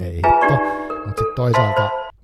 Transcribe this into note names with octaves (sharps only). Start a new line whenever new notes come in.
F4 G#4 B4 E5 G#5 A#5
D4 D#4 G4 D5 C#6
A#4
A4
C5 E5 F5 A5 B5 C6
C5 B5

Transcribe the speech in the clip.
ei hitto. Mutta sitten toisaalta,